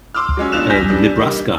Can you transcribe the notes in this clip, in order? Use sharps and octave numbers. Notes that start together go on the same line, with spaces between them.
C6 D6 E6 F6
F#3 G#3 C#4
E2 D4 F4 F#6 E7 F7
G#5 G6 A#6 B6
E3 G3 D4
G3 A#3 D#4